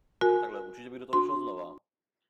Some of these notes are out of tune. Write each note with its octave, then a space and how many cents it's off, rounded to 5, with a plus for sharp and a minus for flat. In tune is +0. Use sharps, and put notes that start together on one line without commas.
F#4 -30 A#4 +0 G#5 +15
D4 +0 F#4 -25 C6 +0